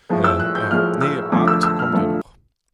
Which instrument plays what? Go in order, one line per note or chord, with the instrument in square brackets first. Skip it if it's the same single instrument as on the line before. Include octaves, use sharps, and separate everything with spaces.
[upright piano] A2 F3 G#3
E6
F#6
G6
A2 F3 G#3 F6
E6
F2 D3 F3 A3 D6
E6
E6
F6
F2 D3 F3 A3